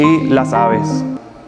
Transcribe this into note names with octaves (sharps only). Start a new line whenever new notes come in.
D#3 C6
C4
D#3
G3 A#5
D#3
C4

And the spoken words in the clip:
y las aves,